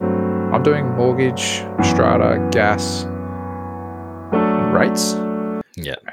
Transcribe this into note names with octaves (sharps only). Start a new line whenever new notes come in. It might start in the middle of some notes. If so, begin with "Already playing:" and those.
Already playing: G2 F#3 A3 C4
F#2 E3 B3
F#3 A3 D4 A4